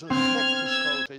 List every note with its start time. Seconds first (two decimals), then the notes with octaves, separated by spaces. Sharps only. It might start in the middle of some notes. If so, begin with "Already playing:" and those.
0.10 C4 F6 G#6
0.68 E6 G#6